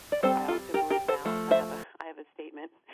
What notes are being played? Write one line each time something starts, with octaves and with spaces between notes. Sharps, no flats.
D5
G3 C4 A4 C5
F4 A4
G4 A#4
G4 A#4
A4 C5
F3 A3
C5 E5